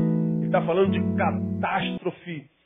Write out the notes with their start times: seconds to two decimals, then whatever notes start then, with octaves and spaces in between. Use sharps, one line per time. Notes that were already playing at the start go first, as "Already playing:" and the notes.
Already playing: E3 A3 D#4 F#4 B4
0.84 G2 F#3 A3 E4
1.80 F#3 B3 E4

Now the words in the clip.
Ele está falando de catástrofe